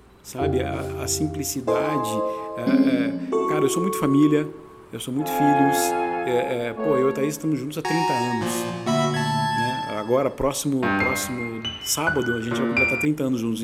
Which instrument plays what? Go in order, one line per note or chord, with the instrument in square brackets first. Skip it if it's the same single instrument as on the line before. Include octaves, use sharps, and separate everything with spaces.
[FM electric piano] F2 C#3 E4 G4 F5
E4 A4 C5 D#5 G#5 C6
F3 G#3 C4 C#4
E4 F#4 A4 C#6
[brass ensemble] F2 F4 A4 F5 G#5
A3 B3 C#5
[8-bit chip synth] F#4 G#5 A#5
A#2 F3
[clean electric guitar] D2 A#2 [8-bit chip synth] F#4 E5 B5
[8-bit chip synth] A5 G#6
[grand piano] G2
C7
F#7
F#6
A#2
D7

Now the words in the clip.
Sabe? A, a simplicidade. é, é, cara, eu sou muito família, eu sou muito filhos. é, é, pô, eu e a Thaís estamos juntos há 30 anos. Né? Agora, próximo, próximo sábado, a gente vai completar 30 anos juntos.